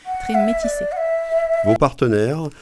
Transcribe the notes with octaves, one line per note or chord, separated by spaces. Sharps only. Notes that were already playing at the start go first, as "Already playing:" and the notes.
F#5
E5
D5
F#5
E5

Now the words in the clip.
très métissée. Vos partenaires,